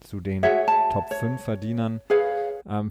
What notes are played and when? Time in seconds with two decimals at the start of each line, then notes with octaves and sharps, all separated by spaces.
0.43 F#4 G#4 C#5 E5
0.68 A5
1.11 C#5
2.10 G#4 B4 C#5 F5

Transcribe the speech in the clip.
zu den Top 5 Verdienern. Ähm,